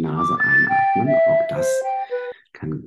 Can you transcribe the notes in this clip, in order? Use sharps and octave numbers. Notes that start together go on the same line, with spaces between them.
D6
A6
G5
E5
C5
G5
B4